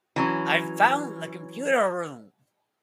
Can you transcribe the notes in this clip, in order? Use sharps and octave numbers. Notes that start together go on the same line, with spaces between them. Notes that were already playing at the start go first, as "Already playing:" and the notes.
E3 F#3 C#4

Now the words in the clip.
I found the computer room.